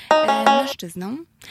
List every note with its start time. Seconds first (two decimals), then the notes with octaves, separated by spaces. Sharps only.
0.11 D#4
0.28 C#4
0.46 C#4